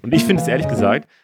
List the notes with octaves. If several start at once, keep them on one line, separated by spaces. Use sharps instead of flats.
A#3 F4 E5
E3 F5
C#3 D#5
A#3 F#4 A#4 F5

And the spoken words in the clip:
Und ich finde es ehrlich gesagt